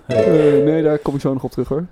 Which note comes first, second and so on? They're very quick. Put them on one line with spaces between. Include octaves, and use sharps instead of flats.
E5 C#5 A4 C5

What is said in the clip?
Hey. Eh, nee, daar kom ik zo nog op terug hoor.